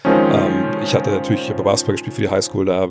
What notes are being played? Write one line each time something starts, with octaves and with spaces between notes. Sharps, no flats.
D#3 F3 G#3 C4 C#4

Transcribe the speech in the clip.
Ähm, ich hatte natürlich, ich habe Basketball gespielt für die Highschool da.